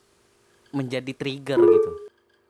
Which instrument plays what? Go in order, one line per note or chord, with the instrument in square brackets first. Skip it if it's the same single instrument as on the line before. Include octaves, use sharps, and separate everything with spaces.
[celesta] F4
G#4
A4
G#4